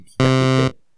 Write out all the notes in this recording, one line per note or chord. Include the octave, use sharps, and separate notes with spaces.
C3